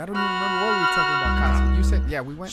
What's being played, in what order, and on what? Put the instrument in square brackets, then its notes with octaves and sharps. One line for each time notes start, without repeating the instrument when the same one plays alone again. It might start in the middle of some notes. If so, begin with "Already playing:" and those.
[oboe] F#4 [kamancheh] B5 F6
[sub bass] C2